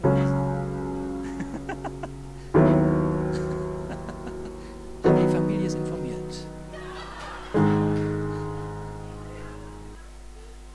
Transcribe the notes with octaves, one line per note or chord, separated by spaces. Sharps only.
C#2 C#3 F#3 C#4
D#2 D#3 F#3 B3 E4
D#3 F#3 B3 D#4 F#4
G#2 D#3 G#3